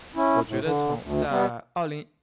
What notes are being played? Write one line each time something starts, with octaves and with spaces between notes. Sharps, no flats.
C#4 E4
A2
D3
D2
G3 B3